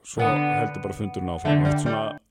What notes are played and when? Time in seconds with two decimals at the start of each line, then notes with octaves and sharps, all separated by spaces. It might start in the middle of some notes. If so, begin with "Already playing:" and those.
0.19 D3 B3
1.45 D3 A3
1.65 G3
1.86 G3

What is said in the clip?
Og svo heldur bara fundurinn áfram. Og eftir svona